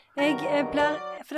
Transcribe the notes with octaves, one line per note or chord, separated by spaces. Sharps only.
G2 D3 D#3 F#3 A#4 A#5
D5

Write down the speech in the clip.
Jeg eh, blir For